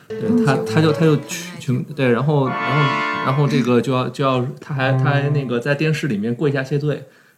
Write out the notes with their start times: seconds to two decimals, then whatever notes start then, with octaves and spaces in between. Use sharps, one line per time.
0.10 A3
0.66 A2
0.89 C#4
1.04 E4
2.45 A3 D4 F4 F5 B5 C#6
4.72 C3